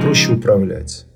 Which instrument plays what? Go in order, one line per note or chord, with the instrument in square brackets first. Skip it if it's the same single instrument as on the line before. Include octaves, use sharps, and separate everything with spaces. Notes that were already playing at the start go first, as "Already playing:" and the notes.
Already playing: [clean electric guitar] C#3 F3 G#3 D#4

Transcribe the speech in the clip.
проще управлять